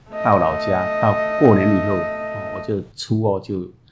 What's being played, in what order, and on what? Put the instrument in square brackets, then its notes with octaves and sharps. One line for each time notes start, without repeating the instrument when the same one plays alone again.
[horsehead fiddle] A3 D#5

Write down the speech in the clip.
到老家，到过年以后，哦，我就初二就